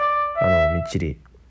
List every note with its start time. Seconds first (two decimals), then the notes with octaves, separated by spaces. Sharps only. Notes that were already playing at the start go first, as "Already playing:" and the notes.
Already playing: D5
0.36 E5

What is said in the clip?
あのみっちり